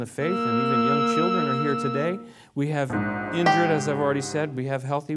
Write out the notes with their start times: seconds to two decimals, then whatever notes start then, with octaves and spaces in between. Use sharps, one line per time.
0.22 A#3 E6
2.90 A#1 G#2
3.46 G4